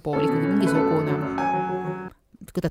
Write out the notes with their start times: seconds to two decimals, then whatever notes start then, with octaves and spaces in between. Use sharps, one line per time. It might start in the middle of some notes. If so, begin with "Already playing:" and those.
0.13 C#4 A4
0.29 B2
0.45 C#4
0.60 A3
0.66 B4
0.75 F#2 A4
0.91 F#2
1.07 F#3
1.22 F#2
1.38 F#3 G#5
1.53 F#3
1.69 F#3
1.85 F#3